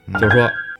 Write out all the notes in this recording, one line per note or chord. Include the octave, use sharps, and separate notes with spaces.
F6
G6
G#6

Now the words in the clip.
就说